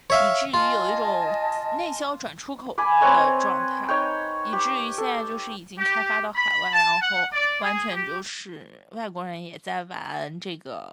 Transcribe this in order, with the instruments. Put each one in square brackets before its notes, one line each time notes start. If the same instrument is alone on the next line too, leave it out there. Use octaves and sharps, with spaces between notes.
[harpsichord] C#5 E5 F5
[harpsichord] F4 [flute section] D#5 G#5 A5
[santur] G#5 B5 D6
C4 B4 C#5 D#5
D#4 C#5 G5
G4
A4
[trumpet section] G4
B5
A5
F#5
D5
G#4
G4